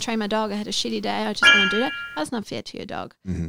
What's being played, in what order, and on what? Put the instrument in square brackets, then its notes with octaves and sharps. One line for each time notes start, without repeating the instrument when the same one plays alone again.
[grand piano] F6 G#6 D7 F7 G7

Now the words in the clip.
to train my dog. I had a shitty day. I just want to do that." That's not fair to your dog Mm-hmm.